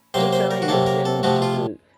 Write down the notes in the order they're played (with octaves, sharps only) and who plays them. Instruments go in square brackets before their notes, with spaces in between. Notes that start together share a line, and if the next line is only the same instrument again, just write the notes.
[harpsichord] C3 F#3 A#3 C5
C5
A#4
F#4
C3 F#3 A#3 A4
A#4
A4
C3 F3 A3 F#4
F4